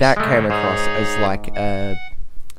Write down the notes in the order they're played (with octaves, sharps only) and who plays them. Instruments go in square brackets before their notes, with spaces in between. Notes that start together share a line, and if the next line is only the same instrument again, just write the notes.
[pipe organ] A2 D3 [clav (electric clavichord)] G#3 A3
[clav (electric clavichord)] G#2 C5 [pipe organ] D#4 G#4 C#5
[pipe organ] F#5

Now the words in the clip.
that came across as like uh,